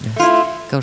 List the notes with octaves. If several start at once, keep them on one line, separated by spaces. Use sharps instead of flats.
A3 E4 F4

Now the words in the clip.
Jeste. Kao